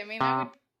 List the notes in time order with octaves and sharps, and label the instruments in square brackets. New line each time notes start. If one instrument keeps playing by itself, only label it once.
[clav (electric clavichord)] C3